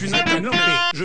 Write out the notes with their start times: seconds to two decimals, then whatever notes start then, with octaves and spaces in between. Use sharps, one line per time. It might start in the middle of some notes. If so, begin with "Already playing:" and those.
0.14 F4
0.26 E4
0.52 F4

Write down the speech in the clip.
une attaque. mais coupé. je